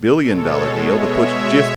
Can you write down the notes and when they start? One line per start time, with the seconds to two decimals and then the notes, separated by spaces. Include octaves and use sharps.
0.20 B2 G#3 A4 C#5
0.88 C#5 E5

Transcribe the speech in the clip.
billion deal that puts Jif